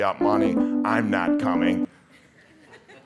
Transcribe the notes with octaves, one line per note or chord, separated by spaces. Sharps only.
D4 F4
C4 E4
A3 C4
B3 D4
D4
C4
B3 D4